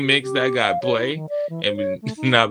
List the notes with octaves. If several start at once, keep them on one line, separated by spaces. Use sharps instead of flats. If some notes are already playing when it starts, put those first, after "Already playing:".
G4
G4
F5
C#5
E4
D#3
D5
E3
C5
C#5
A3
D#4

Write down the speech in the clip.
makes that guy play and not